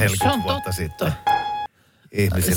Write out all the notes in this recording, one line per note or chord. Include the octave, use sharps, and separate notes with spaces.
G#5
G#5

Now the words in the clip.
40 se on vuotta totta. sitten ihmisillä?